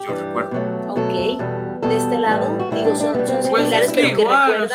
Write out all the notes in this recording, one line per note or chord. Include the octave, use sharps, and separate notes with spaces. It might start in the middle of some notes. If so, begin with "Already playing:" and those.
Already playing: G4
G2 E3 G3
B2 F#3 A3
B2 F#3 A3 A4
E2 B2 G3
E2 B2 G3 A4
A2 E3 G3
F#4
A2 E3 G3 E4
D4
D4
B2 G3 B3
C4
C4
B2 G3 D4
D4
E4
C3